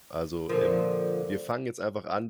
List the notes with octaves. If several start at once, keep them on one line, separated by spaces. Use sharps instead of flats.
A#2 D3 F3 A#4